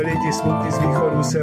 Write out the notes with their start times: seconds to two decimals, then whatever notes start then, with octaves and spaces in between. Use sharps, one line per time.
0.04 E4 A5
0.16 A5 B5
0.26 A3 A5
0.32 G5
0.39 F5
0.49 A3 D5
0.60 D5
0.72 A3 C5
0.84 G4
0.95 E4 F4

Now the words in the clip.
lidi smutní z východu, se